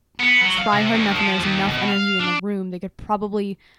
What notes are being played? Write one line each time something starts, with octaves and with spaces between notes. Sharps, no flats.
B3
F#3
F5
C3
D2
F3
D#2
B2
F5
D4